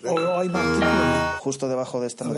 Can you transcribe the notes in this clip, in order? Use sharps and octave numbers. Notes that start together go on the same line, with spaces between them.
E6
E2 A#3
D#4 F#4 D#5 G5 F6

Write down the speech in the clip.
¿O, o hay más títulos? No. Justo debajo de esta A ver.